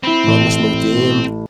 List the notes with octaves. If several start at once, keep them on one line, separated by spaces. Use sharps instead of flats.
C4 E4 B5
A1